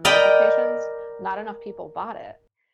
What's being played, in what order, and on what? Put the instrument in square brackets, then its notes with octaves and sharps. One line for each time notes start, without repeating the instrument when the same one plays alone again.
[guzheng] A#4 D5 D#5 G5 A#5 B5